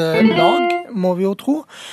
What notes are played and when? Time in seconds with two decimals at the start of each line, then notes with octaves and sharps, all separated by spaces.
0.14 A4
0.20 A3
0.25 A4
0.31 E4
0.36 F4